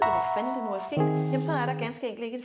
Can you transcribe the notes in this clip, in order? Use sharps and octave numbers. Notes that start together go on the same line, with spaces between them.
E5 F#5 A#5 B5 C#6
D#3 C4 G#4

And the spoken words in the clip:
eller hvor fanden det nu er sket, jamen så er der ganske enkelt ikke et